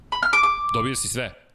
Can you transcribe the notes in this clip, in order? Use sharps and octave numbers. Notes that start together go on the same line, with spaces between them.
B5
F6
D6
D6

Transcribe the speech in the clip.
dobio si sve.